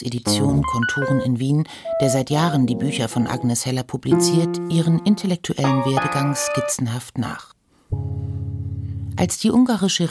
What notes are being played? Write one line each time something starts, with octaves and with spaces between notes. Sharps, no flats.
G#2
D2
C6
F#6
C5
E5
E2 G2 A#2 G4 F5
F#3 A#3 C4
G#1 G#2 E3 F3 G4 G#5
F3
G#4 C#5 A#5 D6
F3 D4 G#5 D#6 D#7
D5
F2 G#2 C#3